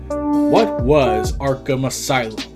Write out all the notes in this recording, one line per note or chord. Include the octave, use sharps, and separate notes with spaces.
D4
F#4